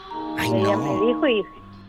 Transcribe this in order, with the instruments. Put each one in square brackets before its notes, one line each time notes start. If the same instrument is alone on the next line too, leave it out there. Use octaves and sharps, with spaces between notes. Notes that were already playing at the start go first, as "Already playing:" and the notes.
[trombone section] D#3 A#3 D#4 G#4 [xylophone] A#5
[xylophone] A#5
C#6
B5
C#6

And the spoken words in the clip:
y ella no. me dijo y,